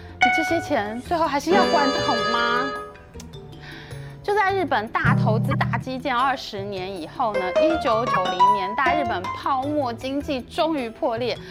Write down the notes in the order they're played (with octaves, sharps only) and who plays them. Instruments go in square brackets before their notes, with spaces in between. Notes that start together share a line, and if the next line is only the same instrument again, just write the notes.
[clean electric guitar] F#5
[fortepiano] G3 B3 [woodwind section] G#4 [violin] D5
[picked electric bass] B2 D#3 G3
[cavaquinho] C5
D#5
F5
D6
C#5
F#5
B5
F4
C6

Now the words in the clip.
你这些钱最后还是要还的，好吗？就在日本大投资大基建二十年以后呢，一九九零年代日本泡沫经济终于破裂。